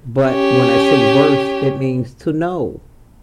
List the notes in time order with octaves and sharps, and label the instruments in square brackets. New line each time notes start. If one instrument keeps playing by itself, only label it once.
[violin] C#4 G4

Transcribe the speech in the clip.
But when I say verse, it means to know.